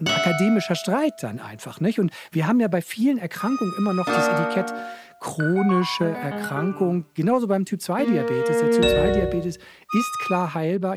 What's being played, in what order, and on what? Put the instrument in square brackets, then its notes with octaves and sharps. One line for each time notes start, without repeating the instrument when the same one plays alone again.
[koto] E5 F#5
[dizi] D#6
[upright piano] A#3 F#5 D6 [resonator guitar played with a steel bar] D4 F#4 [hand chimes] F5 F6 G6
[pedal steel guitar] F#6
F#5
C#6
B5
G#3
B3
G#3
F#6
G4
D3
[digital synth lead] A#3 [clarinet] A#4
[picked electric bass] F#1 B1 F#3 [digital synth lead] F#4 [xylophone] D5 E7
[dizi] D#6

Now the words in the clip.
ein akademischer Streit dann einfach, nicht? Und wir haben ja bei vielen Erkrankungen immer noch dieses Etikett chronische Erkrankung, genauso beim Typ 2 Diabetes. Der Typ 2 Diabetes ist klar heilbar.